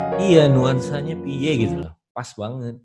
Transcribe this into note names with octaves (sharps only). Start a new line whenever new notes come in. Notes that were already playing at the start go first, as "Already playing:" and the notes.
Already playing: F2 C#3 F#3 D#5 F5 F#5 G#5
A#4 C#5
A#4 C#5
F#2 F3 A#3 B4
C#3 F3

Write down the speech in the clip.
iya nuansanya piye gitu loh pas banget.